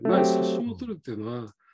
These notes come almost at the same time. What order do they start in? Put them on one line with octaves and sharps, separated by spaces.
A3 F#3 C4 G4